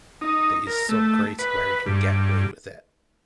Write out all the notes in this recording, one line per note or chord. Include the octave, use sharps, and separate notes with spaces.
D#4
A#4
A3
B4
G2